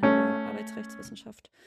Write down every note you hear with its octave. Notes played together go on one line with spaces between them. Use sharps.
A3 C#4